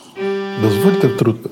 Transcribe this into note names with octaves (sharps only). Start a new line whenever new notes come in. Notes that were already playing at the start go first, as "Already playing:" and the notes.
G3 G4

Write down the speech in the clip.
Дозвольте втрутити.